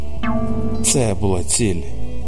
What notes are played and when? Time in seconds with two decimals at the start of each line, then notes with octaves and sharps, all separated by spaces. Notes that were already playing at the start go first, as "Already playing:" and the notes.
0.23 G2 B2 A3 A#3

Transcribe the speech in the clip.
це була ціль.